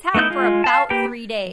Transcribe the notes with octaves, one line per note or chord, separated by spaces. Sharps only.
A3 B3 D#4 E4 G6
G#3 F4
F5 A5
A#3 G4 B4 G5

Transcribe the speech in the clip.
had for about three days.